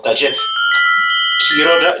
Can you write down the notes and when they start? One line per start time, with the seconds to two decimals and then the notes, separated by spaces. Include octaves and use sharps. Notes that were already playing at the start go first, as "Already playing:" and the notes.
0.24 G7
0.38 E6
0.56 F6
0.71 B6
0.86 E6
1.10 G7
1.32 B6
1.51 A6
1.66 F#7